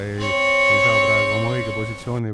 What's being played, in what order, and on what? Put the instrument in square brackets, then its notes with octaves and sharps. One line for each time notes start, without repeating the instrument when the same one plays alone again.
[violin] C4 C#5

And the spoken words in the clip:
ei, ei saa praegu oma õige positsiooni